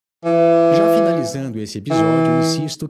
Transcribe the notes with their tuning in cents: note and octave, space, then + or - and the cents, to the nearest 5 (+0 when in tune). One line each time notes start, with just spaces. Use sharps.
E3 +25
E3 -25